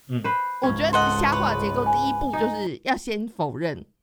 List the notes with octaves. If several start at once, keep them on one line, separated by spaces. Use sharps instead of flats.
B4 C5
C#2 G#2 C#4
A4 D#5 F#5 C6
B4 C#5
G#5
D#4